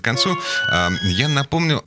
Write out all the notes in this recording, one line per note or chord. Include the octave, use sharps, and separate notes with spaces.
F4 C#5
F#6
G#6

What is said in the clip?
к концу. А, Я напомню